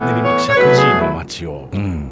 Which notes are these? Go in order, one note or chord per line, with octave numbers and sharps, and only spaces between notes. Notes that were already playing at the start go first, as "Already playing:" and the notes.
Already playing: A2 E3 B3
C#5
C#5
E2 B2 F#3 A3 B4
G#4
E4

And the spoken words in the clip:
練馬区石神井の街をん。